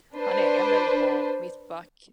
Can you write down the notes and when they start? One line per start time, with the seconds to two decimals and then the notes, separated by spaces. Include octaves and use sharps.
0.16 D4 B4 C5